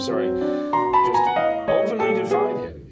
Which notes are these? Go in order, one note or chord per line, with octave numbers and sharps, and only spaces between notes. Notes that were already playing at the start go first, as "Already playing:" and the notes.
Already playing: C4
F#3
D4
B2 A#5 C6
A5 B5
B3
G#5 A#5
F#5
A2 D#5 F5
A3 C#5 D#5
A#2 G4 A4
B3 G#4